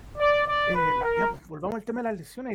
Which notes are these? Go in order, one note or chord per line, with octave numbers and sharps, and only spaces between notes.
D5
D5
B4
A#4